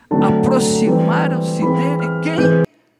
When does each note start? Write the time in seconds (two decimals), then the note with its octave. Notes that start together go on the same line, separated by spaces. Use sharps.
0.11 D3 F#3 A3 C4 A5
0.49 A#5
0.87 E3 G3 C4
1.62 E3 G#3 C4 B5
2.00 F6
2.37 C3 E3 G#3 G6